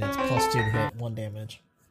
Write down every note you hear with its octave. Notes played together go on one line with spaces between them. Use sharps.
C#4
C4
A4
A#6
D3